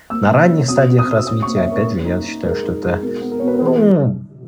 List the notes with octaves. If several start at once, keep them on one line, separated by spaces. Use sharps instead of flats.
A#3 E6
C#4
C#4
B2 D#6
B2
D#6
B2
E6
C#4 D#6
A#3 C#6
E5
C#4
A#4
A#3
D#4
D#4
G#3 A#4
D#4
G#3
B2 A#4
B3
A#4
B2 C#5
B4
A#4
E3 G#4